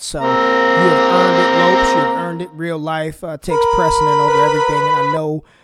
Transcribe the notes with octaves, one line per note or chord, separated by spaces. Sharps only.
A#3 C4 A#5
A#4 B5
B4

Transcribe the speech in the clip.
So you have earned it, Lopes. You have earned it. Real life uh, takes precedent over everything. And I know